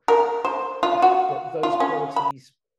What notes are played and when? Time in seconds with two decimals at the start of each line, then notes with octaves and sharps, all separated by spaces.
0.08 A#4
0.45 C5
0.83 F4
1.02 F#4
1.63 F4
1.80 C#4
2.16 B5